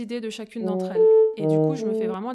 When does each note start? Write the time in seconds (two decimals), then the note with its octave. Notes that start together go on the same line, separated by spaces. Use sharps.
0.61 F#3
0.95 A4
1.40 D#3
1.79 A3